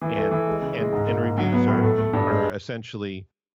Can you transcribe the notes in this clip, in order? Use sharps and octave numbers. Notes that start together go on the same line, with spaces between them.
E3
A3
E3
G#3
C#3
G#3
G#2
A#3
G#2
F#3
B3
A2
A3
A3
G2
G#3